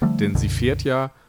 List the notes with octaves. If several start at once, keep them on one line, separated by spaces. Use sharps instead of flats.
D3 F3 G3 A3
C2 F#2 B2 D3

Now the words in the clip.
Denn sie fährt ja